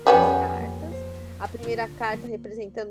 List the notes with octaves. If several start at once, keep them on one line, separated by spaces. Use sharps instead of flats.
G3 B3 C#4